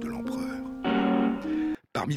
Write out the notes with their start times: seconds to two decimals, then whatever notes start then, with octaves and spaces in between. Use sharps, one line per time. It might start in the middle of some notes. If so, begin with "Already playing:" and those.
Already playing: A#3
0.25 C4
0.84 G3 A#3 C#4 F#4
1.43 D#4